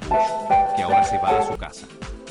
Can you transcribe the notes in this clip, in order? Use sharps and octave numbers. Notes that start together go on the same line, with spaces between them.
B4 E5 A5
B4 D5 G5
B4 D5 G5
A4 C#5 F#5 A5